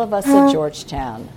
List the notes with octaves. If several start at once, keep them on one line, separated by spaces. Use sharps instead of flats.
C#4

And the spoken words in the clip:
of us at Georgetown